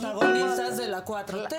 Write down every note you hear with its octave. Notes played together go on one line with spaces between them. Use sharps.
F#4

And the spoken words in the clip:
protagonistas de la 4T.